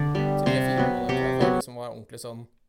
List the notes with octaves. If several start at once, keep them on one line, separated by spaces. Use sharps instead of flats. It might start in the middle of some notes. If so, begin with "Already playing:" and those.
Already playing: D3 D5
G3 B3
C3 C5
F#3 B3
C3 G4
F#3 B3